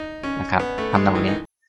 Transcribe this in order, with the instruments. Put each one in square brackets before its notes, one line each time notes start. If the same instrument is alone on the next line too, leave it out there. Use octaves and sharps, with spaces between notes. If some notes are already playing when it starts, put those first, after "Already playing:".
Already playing: [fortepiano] D#4
C#4
B3
A3
G#3
D#3
E3
D#4